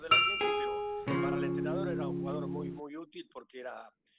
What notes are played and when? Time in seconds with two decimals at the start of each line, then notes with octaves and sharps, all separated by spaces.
0.11 E6 D7 F7
0.41 G#4
1.08 C#3 F3